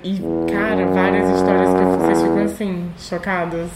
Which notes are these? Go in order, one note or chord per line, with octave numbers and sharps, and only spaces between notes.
E2
F#2
E2